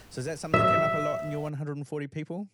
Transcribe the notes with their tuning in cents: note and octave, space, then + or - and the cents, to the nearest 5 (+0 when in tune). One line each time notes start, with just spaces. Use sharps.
E5 +0